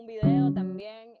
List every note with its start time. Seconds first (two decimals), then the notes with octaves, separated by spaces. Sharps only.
0.23 D3 F#3 C#4
0.56 F#3